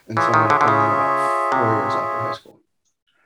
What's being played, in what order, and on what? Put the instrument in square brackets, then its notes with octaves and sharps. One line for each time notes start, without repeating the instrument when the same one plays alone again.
[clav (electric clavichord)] E3 [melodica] F4 G#4 C#5 E5
[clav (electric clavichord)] D#3
D3
D3
C#3
C3